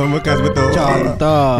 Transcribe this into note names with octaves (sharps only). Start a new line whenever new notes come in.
G4 F5
F2 G3 A4 C5 C6
E2 A2 D#4 A4 A6
F#3 A#3 F4 F#4 D#5 E5
F#2
G2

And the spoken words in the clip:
Membekas betul Contoh.